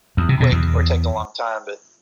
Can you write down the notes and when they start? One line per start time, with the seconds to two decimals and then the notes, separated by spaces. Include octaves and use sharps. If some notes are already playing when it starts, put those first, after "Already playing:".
0.17 E2
0.29 C3
0.40 B2
0.52 E2